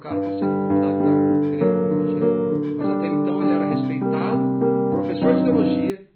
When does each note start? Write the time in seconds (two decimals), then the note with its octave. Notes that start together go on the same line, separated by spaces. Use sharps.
0.10 G2
0.41 D3 G3
0.70 G2
1.00 D3 G3
1.30 D3
1.60 F#3 A#3
1.90 D3
2.21 F#3 A#3
2.51 D3
2.81 G3 D4
3.11 D3
3.40 G3 D4
3.71 C3
4.01 G3 A#3
4.32 C3
4.61 G3 A#3
4.92 G2
5.21 F#3 C4 D#4
5.51 G2